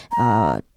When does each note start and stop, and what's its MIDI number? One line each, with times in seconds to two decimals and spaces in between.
0.11 0.52 82